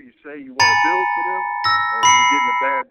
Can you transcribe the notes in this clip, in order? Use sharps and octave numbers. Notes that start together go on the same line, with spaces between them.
G#5 A#5 B5 A6 C#7
E6 A#6
B5 C7 C#7